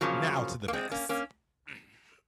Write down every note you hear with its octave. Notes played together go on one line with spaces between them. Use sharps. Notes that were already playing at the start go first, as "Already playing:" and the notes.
F2 C#3 F3 F#3 A#3
A#3
G#3 C4
A#3 C#4
A#3 C#4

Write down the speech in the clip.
Now to the mess.